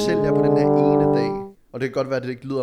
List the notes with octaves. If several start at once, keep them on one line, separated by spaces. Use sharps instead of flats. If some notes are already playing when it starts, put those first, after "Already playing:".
Already playing: G#3
D3
G3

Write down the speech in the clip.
sælger på den her ene dag, og det kan godt være, at det ikke lyder